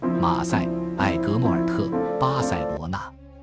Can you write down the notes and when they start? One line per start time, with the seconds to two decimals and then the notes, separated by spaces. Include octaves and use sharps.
0.02 F3 C4 E4
0.50 F3 C4 E4
0.97 F3 C4 E4
1.44 F3 C4 E4
1.92 A3 C4 F4 A4 D5
2.39 A3 C4 F4 A4 D5